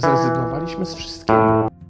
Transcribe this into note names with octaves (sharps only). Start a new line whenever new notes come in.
E3
A2